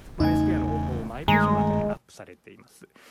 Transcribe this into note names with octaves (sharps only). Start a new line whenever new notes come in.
E2 C#3 A3 D#4 G#5
G2 D#3 G#3 A3 G#5 A#5